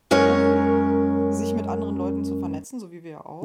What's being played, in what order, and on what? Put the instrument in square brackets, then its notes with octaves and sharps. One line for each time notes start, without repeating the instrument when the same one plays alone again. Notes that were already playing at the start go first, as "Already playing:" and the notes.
[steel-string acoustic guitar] F#2 G#3 C#4 A#4 C#5